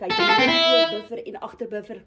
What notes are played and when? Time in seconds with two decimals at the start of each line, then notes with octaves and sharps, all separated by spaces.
0.11 A4
0.20 F4
0.30 A4
0.39 C4
0.49 E4